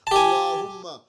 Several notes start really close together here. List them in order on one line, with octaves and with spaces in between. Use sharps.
A5 G4 G#5